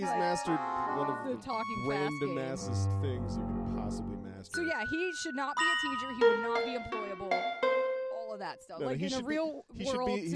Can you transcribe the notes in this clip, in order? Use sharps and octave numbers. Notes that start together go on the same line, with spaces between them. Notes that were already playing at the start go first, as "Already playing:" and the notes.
C#4 D5 G#5 A#5
C4 F4 F#4 G#4 A4
G#3 D4 F#4
C#6
G2
F#1
F#6
B5 D#6 A#6 F7 F#7
A#4
F5
F#4
F5
C5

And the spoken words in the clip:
he's Like- mastered one of the the, talking randomest things you can possibly master. So yeah, he should not be a teacher. He would not be employable. All of that stuff, No, like in a be- real he world should be, He